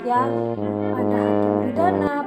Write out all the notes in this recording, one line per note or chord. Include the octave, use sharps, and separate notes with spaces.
A#2
G#2
G#2
G2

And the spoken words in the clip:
ya. Ada hakim pidana,